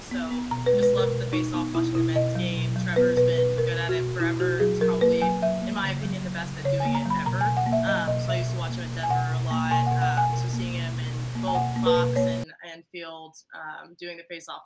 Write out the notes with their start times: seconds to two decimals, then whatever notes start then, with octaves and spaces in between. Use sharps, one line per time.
0.11 B3
0.31 B3
0.51 B2 A#5
0.66 B4
0.73 G#3
0.83 B4
0.93 B2 A#4
1.13 B2
1.33 B2 D#4
1.54 B3 D#4
1.75 B2 E4
1.95 B2 E4
2.15 B2 D#5
2.35 F#3
2.57 B2
2.76 F#3
2.96 B3 B4
3.17 B2 B4
3.38 B2 B4
3.58 B2 A#4
3.78 B2
3.89 F#4
4.00 B2
4.20 B2 E4
4.40 B2 F#4
4.60 F#3 G#4
4.81 F#3 A#4
5.01 A#3 B4
5.22 F#3 G#5
5.42 F#3 E5
5.62 A#3
5.83 C#3
6.03 F#3
6.24 F#3
6.44 C#3
6.65 C#3 C#5
6.80 G#5
6.85 A#3
6.95 A#5
7.05 F#3
7.10 B5
7.26 B2 A#5
7.41 B2 G#5
7.57 F#5
7.66 A#3
7.73 E5
7.87 F#3 D#5
8.07 B2 D#5
8.28 B2 E5
8.49 B2
8.69 A#3
8.89 B2
9.03 G#5
9.10 B2 F#5
9.30 B2
9.51 A#3
9.71 B2 G#5
9.87 B2 F#5
10.02 F#5
10.11 B2
10.17 G#5
10.33 B2
10.53 A#3
10.73 B2
10.94 B2
11.15 B2
11.35 A#3
11.48 G#5
11.55 B2 F#5
11.76 A#3
11.86 B4
11.96 B2
12.16 A#3 C#5